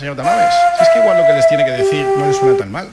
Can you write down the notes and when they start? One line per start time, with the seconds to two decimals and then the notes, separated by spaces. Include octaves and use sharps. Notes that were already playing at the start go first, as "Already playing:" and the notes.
0.24 F5
0.78 E5
1.78 G4